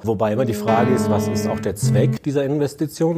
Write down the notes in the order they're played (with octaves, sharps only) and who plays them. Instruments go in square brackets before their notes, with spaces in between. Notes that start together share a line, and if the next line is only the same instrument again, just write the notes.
[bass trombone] G#3
[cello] G#2 [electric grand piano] D3 A3
[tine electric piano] C3 [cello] A3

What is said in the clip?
Wobei immer die Frage ist, was ist auch der Zweck dieser Investition?